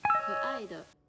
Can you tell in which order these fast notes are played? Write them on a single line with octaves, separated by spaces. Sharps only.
G#5 E6 D#5 C#5